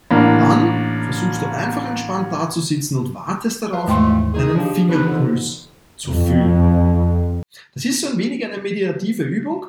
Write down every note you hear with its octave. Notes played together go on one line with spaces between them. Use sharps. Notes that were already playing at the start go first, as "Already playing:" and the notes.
A1 A#3 D4
B4 E5 F5
D#2 G#2 E3 F3 G#3 A3 G5 C6
D#3 D#4 G#4
F3 D4 F4 G4
E3 B3 D#4 B4
F2 D3
F2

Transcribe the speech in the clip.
Und dann versuchst du einfach entspannt da zu sitzen und wartest darauf, deinen Fingerpuls zu fühlen. Das ist so ein wenig eine meditative Übung.